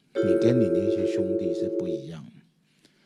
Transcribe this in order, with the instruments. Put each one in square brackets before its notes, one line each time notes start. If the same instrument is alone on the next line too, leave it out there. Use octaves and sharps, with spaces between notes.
[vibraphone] E4 F4 G4 A4 C#5